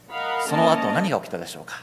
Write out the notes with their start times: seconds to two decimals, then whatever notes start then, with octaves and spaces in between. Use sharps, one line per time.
0.10 A#4 D#5 F5 F#5 B5
0.50 A#3 C#4 A#4 D#5 A5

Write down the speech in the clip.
その後何が起きたでしょうか。